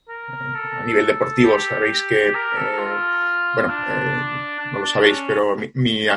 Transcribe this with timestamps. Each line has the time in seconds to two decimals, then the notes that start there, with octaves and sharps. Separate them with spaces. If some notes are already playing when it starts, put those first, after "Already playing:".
0.08 A#4
0.54 A4
1.44 G4
2.34 A#4
2.56 A4
2.78 F4
3.69 D4
4.59 D4
4.82 D4
5.04 C#4